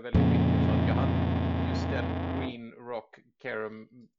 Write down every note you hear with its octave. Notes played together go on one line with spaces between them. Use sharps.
F2 A#2 C#3